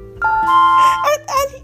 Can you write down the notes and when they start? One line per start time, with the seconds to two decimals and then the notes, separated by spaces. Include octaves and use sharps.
0.22 A5 F6
0.47 C6